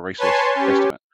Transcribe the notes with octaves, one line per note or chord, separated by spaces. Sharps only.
B4 C#5 G#5 A5 C6
C#4 G4